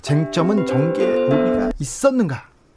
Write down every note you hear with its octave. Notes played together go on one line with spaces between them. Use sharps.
D4 G4 E5
C4 G4
B4
D4 G4 C5
B3 F4 A4 C5
C5
B3 D4 A4 E5